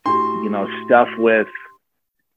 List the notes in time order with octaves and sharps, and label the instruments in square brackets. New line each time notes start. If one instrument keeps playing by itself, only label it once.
[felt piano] A2 [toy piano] D4 G4 [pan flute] F#4 [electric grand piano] C6